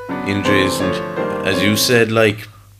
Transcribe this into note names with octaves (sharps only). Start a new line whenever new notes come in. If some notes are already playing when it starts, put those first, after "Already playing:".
Already playing: B4
C#3 F#3 B3 D4
C3 E3 A3 D4 C5
D3 F3 A3 C#5
D#3 G3 A#3 D4 C5
C#3 E3 A3 C4 C#5